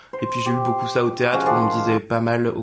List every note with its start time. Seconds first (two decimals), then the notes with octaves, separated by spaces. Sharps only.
0.13 C5
0.46 G4
1.32 F3 C#4 F#4 G#4
1.46 D#3 F3 D4 G#4